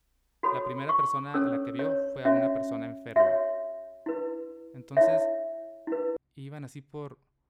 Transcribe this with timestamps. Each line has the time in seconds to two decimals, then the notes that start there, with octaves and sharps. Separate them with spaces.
0.43 F#4 A4 C#5 B5
0.89 C#6
1.34 C#4 A4 C#5 E6
1.79 C#5
2.25 C#4 F#4 C#5 E5
3.16 F#4 C#5 E5
4.06 E4 B4
4.97 E4 C#5 E5
5.87 E4 B4